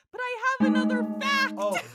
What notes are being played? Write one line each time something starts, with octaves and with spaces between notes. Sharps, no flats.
G#3 A3 D#4